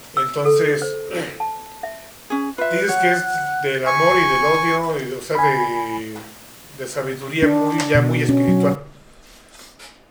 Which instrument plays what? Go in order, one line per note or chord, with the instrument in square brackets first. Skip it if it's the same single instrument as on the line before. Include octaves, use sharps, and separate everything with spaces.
[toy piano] E6
A4
C5
A5
E5
[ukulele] C#4 G#4
[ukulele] F4 E5 [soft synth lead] B4 [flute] F#6
[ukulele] C#5 [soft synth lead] F#5
[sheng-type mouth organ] G#5 C#6
[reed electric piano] G#5 B5
[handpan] D4
B2
C#4
F#3